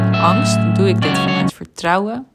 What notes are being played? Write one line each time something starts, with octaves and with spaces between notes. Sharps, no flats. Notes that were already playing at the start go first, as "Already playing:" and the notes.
Already playing: A2 F#3 A3 C#4
E5
C#2 C#3 F#3 C#4 D5
C#5
C#5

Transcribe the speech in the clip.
angst? Doe ik dit vanuit vertrouwen?